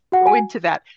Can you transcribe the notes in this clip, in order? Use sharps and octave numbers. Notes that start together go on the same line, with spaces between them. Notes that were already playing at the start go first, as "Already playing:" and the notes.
F#4 F#5
G#5